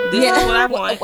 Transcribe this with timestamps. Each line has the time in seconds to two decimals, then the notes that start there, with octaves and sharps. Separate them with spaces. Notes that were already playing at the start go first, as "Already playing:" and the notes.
Already playing: B4
0.15 E4
0.24 F#4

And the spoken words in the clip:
This Yeah. is what I want.